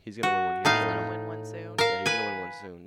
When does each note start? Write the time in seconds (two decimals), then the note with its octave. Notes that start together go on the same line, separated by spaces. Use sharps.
0.23 F#4
0.65 A2 D#4 F5
1.78 A#4 F5
2.06 B4 G#5